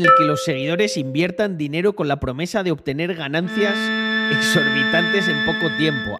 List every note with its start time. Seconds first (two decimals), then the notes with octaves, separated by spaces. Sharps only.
0.04 C5 E6 A6
3.48 A3 A6